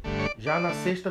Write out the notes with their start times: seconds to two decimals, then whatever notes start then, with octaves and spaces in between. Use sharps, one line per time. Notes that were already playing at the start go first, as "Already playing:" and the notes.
0.04 G2 D3 A3
0.19 C#5
0.26 D5
0.47 D5
0.69 D3 A3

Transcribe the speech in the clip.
Já na sexta